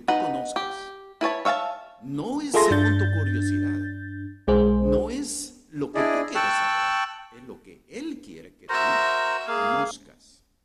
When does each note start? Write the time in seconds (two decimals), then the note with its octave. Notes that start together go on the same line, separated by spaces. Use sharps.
0.08 D#4 B4 F#5
0.56 G4
1.21 E4 B4 C#5 A5
1.45 C#5 E5 F5 G#5 A5
2.54 F4 G#4 A4 E5 C6 A#6
2.70 G2 D4 G6 A6
4.47 B1 G#3 G#4 C5
5.95 D4 E4 G#4 D5 D#5
6.35 G5 A5 C#6 E6 F#6
8.69 F#4 A#4 C5 E5 A#5
9.47 A#3 G#4 F5